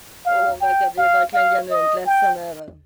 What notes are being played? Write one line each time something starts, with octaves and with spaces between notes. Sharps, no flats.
F5
G5
F5
F5
D#5
G5